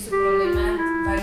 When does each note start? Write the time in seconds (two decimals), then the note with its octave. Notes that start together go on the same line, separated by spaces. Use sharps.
0.12 G4
0.45 F4
0.77 E4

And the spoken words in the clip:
su problema va a